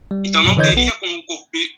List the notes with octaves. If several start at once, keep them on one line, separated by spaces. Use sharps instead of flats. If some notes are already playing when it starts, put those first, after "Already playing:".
G3
G2 B2 F#3
D3 E3 C#5 D#5 G6 G#6
B1 B3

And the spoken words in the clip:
Então, não teria como o corpo